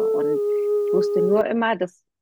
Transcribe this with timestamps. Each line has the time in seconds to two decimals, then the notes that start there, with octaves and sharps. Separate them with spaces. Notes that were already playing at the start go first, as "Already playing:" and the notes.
Already playing: A4
0.34 G#4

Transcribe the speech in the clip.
Und ich wusste nur immer, dass